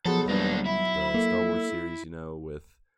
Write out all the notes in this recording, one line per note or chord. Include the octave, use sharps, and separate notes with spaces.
B1 F3 B3 G#4 A4
G3 A#3 D4 B4
E4 B5
A#3 A4